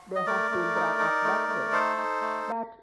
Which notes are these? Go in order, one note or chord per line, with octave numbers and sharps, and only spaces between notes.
D#5
A3 A#4 D5
A3
D#4
D#4
A3
A3
D#4 A4 C5
D#4
A3